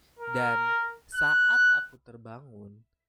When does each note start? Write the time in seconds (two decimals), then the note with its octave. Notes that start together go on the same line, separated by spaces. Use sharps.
0.19 A#4
1.15 F#6